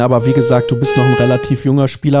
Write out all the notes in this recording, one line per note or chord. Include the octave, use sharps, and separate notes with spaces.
A#4
G#4